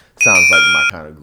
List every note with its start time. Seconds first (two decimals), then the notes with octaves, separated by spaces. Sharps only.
0.21 D#7
0.35 D7
0.53 F6